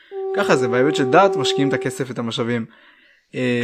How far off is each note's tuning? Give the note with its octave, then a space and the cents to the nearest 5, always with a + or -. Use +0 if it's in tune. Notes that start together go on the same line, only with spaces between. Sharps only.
G4 -30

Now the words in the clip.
ככה זה בהיבט של דת משקיעים את הכסף ואת המשאבים.